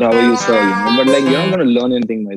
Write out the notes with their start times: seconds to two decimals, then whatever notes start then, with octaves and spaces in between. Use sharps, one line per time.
0.12 B3
0.40 G3
0.53 A#3
0.86 G4
1.07 C5
1.26 E3